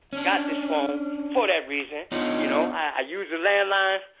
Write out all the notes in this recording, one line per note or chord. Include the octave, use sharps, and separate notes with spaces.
C#4 D4
B3 D4 D#4 F4 C#5